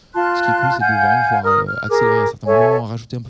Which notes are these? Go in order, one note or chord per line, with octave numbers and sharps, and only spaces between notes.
F4 A5 C6 F#6
F5 F#5 G#5 G6
A#4 D#6 F6
F6
G#4 A#4 D6
A4 C#5 E5 G#5